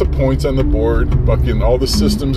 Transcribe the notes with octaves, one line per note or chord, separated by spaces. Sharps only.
D3
D4
B2
D#2 G#3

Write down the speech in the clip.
of points on the board. Fucking all the systems